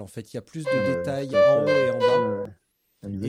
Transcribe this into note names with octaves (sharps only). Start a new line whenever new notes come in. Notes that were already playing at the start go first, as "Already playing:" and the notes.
C5
D5
C5
B4